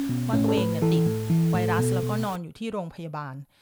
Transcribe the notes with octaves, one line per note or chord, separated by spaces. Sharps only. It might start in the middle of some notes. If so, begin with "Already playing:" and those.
Already playing: C#4
B2
A2 C#4
A4
A2 B4
E3 A4
A2
E3
A2
B2
B2